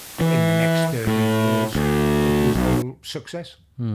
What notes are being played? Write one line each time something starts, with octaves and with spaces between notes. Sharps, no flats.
E3
A2
D2
B1